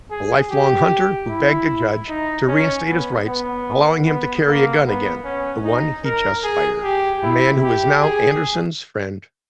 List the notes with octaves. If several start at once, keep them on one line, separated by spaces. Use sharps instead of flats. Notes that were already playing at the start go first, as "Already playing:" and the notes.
G#4
G4
E4
D#4
C#4
B3
B3
B3
A#3
B3
C#4
D#4
A#4
G#4
G4
E4
G4
G#4